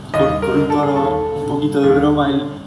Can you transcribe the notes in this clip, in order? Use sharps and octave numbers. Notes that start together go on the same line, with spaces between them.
D#2 D#5
A#4
D3
A4
G#4
D#2 A4
D3
D#2
D3